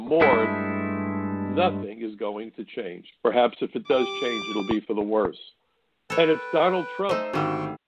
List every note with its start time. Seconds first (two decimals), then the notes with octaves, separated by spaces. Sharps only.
0.21 G2 G#3 A3 E4
3.91 G4 G5 D6
6.10 A4 B4 C#5 G5
7.09 G#3 A3 D#4 C5 E6
7.33 G#1 D3 G3 F#4 G5 C6 C#6 E6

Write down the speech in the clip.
morgue, nothing is going to change. Perhaps if it does change, it'll be for the worse. And it's Donald Trump